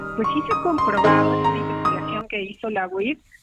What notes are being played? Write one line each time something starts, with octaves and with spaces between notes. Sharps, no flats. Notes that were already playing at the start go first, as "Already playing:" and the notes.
Already playing: G3 D#6 F6
C#6
D#6
C6
A#5
G#2 D#3 G#3 C4 C6
A#5
D#6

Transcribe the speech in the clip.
pues sí se ha comprobado en una investigación que hizo la UIF